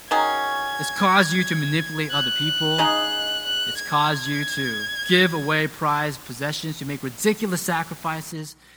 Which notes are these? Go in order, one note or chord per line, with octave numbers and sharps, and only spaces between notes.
D#3 F#3 C#4 G#4 G#6
F#6
C#3 G#3 D#4 G#4
F#6
G#6